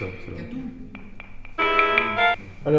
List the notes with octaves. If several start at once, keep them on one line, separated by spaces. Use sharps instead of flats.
G2 G#3 E4
A4 A#4 F5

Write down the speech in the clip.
ça. Allez,